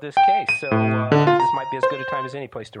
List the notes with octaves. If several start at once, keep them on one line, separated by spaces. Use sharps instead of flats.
G5
D#7
A2
D3
F4
A#5
C5